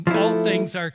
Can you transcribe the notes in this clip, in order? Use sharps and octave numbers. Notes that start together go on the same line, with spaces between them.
F3 A3 E4